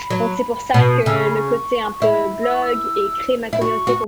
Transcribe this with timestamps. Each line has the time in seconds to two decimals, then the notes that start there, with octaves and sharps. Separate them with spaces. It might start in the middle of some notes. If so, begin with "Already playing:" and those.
Already playing: B5
0.10 F#3
0.74 B2
1.06 C#3 E6
1.16 C#6
1.26 B5
1.35 C#6
2.02 E4
2.44 E6
2.53 C#6
2.62 E6
3.53 E4
3.61 F#4 C#6
3.87 F#4